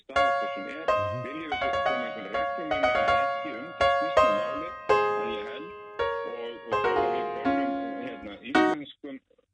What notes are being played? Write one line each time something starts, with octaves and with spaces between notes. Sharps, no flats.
C#5 F5
C5 D#5
F#5
C#5 F5
C#5 F5
D#5 F#5
C#5 F5
D#5 F#5
D#5 F#5
C#5 F5
C#5 F5
C#5 F5
C5 D#5
G#4 C5
A#4 C#5
G#4 C5
F#4 A#4
F4 G#4
C#4 F4
D#4 F#4